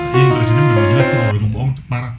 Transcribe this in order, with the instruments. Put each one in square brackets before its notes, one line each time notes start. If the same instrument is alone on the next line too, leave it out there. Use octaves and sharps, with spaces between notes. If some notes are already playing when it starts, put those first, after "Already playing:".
Already playing: [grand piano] F4
[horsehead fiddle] F#4
[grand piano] D#4
[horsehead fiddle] F4
[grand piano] C#4
C4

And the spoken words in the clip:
Iya impresinya bener-bener jelek tuh kalau ngebohong tuh parah.